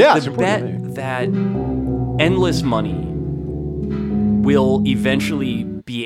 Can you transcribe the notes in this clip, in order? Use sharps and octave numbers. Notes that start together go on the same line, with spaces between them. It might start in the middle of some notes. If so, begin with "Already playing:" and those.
Already playing: B3
B2
F#3
B2
G3
C2
B2
C2
E3
D2
C#3
D2
G#3
G#2
E3
G#2
D4
F#3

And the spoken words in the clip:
Yeah, the bet that endless money will eventually be